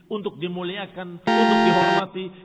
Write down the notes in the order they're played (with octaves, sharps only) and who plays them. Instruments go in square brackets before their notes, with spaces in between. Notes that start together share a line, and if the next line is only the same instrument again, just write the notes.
[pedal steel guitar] A3 [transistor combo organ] F4 G4 A#5
[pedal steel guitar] E3 G6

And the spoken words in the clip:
untuk dimuliakan, untuk dihormati.